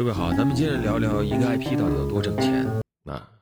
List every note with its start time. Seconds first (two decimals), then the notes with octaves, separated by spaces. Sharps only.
0.16 F1
0.32 C#4
0.50 E1
0.75 A#1
1.12 C#2
1.31 C3
1.66 D3
1.87 C#2
2.16 G#2
2.38 C3
2.65 A2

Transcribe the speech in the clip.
各位好，咱们接着聊聊一个 IP 到底有多挣钱啊？